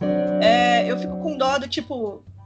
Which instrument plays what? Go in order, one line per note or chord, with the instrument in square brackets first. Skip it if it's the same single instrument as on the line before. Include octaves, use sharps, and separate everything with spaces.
[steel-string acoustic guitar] F#3 C4 D4 D5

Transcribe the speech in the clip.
é, eu fico com dó do tipo.